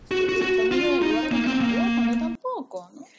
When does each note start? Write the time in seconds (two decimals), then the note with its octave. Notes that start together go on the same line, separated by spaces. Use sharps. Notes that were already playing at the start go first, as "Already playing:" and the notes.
0.11 F#4
0.29 F#4
0.42 F#4
0.72 F4
1.02 D#4
1.31 A#3
1.46 C4
1.61 A#3